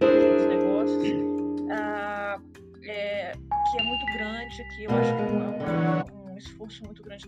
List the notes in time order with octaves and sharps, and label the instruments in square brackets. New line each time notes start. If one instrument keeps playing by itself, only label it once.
[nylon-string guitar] D4 E4 G#4 A#4 C5
[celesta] G#5
F7
B6
[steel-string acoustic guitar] B2 A#3 B3
G#3
[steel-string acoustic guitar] D3 [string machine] E3 C#5 F#5